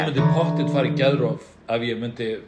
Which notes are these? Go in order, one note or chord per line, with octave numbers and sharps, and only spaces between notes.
D3 E3 C#5 A#5 D#6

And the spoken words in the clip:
Ég myndi pottit fara í geðróf ef ég myndi